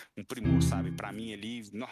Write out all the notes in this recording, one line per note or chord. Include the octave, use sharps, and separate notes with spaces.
E2 C3 E3 C4